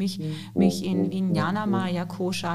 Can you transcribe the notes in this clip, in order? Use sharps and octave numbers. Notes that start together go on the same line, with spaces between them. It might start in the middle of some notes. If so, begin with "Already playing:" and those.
D#3
F2
G2
G#2
A#2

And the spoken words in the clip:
ich mich in Vijnana Maya Kosha,